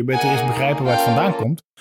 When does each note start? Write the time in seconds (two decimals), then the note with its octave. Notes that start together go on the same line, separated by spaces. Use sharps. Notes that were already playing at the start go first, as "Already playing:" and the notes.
0.13 A#3 D#4 G#4 F#5 G#5
0.86 A#3 C#4 F4 A4 F5 G5